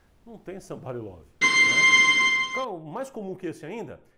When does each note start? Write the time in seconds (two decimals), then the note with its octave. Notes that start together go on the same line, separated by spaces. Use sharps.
1.42 C6 C7